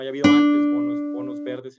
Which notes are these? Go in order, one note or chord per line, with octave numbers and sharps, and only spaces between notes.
D4